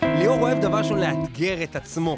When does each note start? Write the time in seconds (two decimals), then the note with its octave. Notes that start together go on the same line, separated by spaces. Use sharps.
0.02 D#3 C4 E4